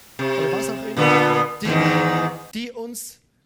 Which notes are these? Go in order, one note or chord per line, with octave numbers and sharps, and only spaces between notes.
C3
A#2 D3 B3
E2 G#2 D#3